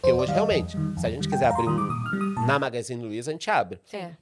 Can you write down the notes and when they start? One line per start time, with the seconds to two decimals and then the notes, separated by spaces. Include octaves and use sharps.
0.04 F2 C5
0.19 D5
0.26 D#3 G3 F5
0.35 D#5
0.51 F2
0.74 D#3 G3
0.97 F2
1.20 D#3 G3
1.32 G5
1.43 F2 F5
1.51 A#5
1.55 C6
1.67 D#3 G3 D#6
1.78 D6
1.89 A#2 D#6
2.06 F6
2.13 G3
2.21 D#6
2.37 A#2 A5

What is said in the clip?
Porque hoje, realmente, se a gente quiser abrir um. Na Magazine Luiza, a gente abre É.